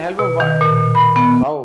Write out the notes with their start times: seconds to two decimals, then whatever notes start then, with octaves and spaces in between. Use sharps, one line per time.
0.19 B2
0.40 D#3
0.61 A#2
0.95 B5
1.16 B3